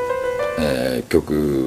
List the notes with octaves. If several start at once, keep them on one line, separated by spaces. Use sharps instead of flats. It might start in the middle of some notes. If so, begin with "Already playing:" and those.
Already playing: B4
C5
B4
D5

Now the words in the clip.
えー曲